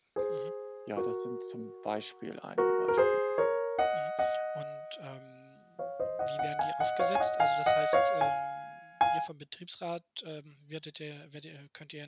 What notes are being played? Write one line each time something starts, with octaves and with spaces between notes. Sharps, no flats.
G#4 C5
F#4 A#4
F#4 A#4
A#4
G#4 C5
A#4 C#5
D#5 F#5
D#5 F#5
C#5 F5
C5 D#5
D#5 F#5
D#5 F#5
F5 G#5
D#5 F#5
C#5 F5
G#5
D#5 F#5
F5 G#5
D#5 F#5
C#5 F5
F5 G#5
F5 G#5